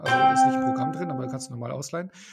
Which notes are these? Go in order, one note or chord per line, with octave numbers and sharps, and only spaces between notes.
C4 G5